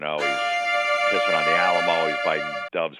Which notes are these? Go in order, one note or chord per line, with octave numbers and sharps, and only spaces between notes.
D5 F5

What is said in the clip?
know, he's pissing on the Alamo. He's biting doves'